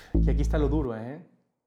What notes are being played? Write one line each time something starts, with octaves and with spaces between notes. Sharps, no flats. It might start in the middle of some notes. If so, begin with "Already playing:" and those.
A1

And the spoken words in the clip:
y aquí está lo duro, ¿eh?